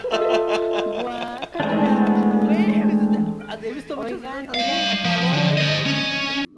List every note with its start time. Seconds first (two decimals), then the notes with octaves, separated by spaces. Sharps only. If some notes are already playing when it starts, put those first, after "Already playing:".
0.12 F4 A4 D#5 E5
1.60 E3 G#3 A3 C4 D4
4.54 G3 F5
5.05 F3
5.33 D3
5.57 C5 D#5
5.86 C#4